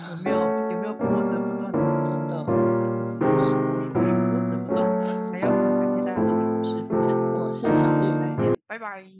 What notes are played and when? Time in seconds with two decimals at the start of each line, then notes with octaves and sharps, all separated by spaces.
0.26 A3 C#4 F#4
0.99 B2 G3 A#3 C#4
1.73 D3 F3 A#3 C#4 E4
2.47 A#2 G3 A#3 C#4 F4
3.21 C3 D#3 G#3 C4
3.95 A#2 F#3 B3 E4
4.69 F#3 A3 C#4
5.42 B2 G3 B3 D4 F4
6.16 A2 F3 A3 C4 E4
6.90 C3 F3 A3
7.64 D3 F3 A#3 D#4 F#4
8.38 A#2 F3 G#3 C4